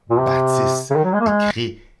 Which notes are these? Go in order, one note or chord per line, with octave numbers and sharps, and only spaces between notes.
A#2
C3
C#3
D#3
F#3
G#3
A#3
G#3